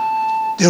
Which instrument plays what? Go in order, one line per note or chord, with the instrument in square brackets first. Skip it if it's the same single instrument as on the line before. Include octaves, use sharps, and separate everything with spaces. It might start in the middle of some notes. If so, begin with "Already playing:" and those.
Already playing: [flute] A5